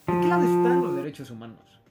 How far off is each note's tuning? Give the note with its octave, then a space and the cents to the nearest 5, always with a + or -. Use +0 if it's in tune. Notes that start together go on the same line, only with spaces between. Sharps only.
F3 +10